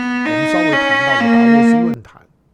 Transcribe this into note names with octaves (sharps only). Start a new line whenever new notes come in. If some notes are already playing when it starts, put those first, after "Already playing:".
Already playing: B3
D#4
C#4
A#3